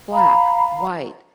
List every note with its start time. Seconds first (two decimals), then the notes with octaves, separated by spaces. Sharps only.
0.12 F5 A#5 B5